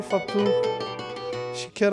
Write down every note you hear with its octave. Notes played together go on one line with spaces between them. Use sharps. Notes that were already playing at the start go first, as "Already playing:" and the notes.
Already playing: B2
F#5
B3
G4
B2 B4
A4
G3 A4
G4
B2
F#4
B3
G4
B2 F#4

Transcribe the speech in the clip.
faptul și chiar